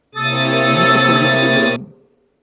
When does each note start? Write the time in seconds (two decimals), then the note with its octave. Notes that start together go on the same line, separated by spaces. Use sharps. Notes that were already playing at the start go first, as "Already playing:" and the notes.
0.15 C3 A#3 E4 A4 C#5 D#6 A6